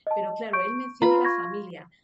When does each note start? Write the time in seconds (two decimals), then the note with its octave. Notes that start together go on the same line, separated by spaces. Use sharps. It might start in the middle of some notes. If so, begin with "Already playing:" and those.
0.07 D#5 A5
0.53 C#6 G6 D7
1.02 F4 B4 A#5 B5
1.25 C#6 G#6 A#6